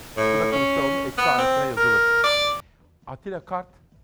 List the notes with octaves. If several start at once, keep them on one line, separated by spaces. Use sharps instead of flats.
A2
C#4
B3
C4
A#4
D5